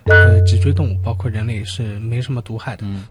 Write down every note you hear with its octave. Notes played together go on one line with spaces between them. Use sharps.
F#2 A4 D#5 F#6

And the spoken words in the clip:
呃脊椎动物包括人类是没什么毒害的，嗯。